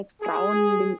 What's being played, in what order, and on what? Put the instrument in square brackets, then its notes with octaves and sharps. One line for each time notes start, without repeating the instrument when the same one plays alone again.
[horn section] G#4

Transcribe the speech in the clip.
als Frauen im,